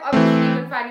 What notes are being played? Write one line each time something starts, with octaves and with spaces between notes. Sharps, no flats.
E3 A3 C4